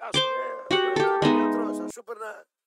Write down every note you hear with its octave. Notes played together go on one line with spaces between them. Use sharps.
C5 C6 D6
F#4 G4 F#5
G4 A4
G#3 B3 D#4 E5